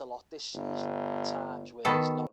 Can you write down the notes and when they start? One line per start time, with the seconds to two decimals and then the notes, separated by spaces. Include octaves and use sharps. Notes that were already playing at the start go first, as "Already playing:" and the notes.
0.54 G1
1.85 B2 D#3 A4